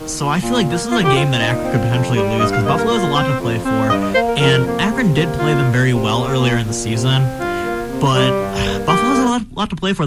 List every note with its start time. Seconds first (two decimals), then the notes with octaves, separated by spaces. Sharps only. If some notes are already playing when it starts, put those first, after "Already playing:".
Already playing: D#3
0.16 A#2
0.40 A#2
0.65 A#3
0.90 F2 F4
1.04 G4
1.15 C4 F4
1.40 A#2 D#4
1.64 C4
1.90 F2
2.15 G3
2.40 G2 D#5
2.53 F5
2.64 A#3 D#5
2.78 A#4
2.89 A#2 F4
3.15 C4
3.39 F2
3.64 C4
3.89 G2 D#5
4.02 D#5
4.14 A#3 C5
4.27 A#4
4.40 F2 A#4
4.65 A#3
4.90 C3
5.14 A#3
5.39 A#2 F4
5.64 A#2
5.89 C3
6.15 A#3
6.39 A#2
6.64 A#2
6.90 C3
7.13 C4
7.38 G2 F4
7.63 A#3
7.88 C3
8.14 G3
8.39 G2
8.64 A#3
8.88 G2 G4
9.13 A#3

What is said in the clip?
So I feel like this is a game that Akron could potentially lose because Buffalo has a lot to play for, and Akron did play them very well earlier in the season. But Buffalo's had a lot, lot to play for.